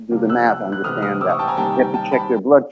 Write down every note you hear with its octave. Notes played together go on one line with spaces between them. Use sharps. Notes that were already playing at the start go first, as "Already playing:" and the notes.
C3 F3 A#3
E6 F#6
F#6
C3 E3 A3 D#6 F6
D#6 F6
D6 E6
C#6 D#6
G5 A5
G#5 A#5
C3 D#3 G3 A#3 G5 A5
G5 A5
A5 B5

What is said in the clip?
do the math, understand that. They have to check their blood